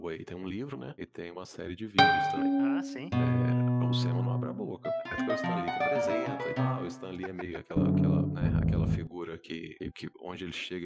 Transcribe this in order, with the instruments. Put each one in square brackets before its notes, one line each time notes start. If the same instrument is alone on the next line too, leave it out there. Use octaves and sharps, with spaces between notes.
[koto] G5
[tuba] C#4
[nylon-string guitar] B2
[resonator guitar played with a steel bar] E5
F4
C4
D#5
F3
F#5
D5
A#3
E4
C#3
B4
C3
[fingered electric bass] F#2 D3
G#1 E2